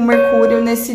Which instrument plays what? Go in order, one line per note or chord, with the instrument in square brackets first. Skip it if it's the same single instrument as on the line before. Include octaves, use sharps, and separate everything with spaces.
[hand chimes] C#5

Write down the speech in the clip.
Mercúrio nesse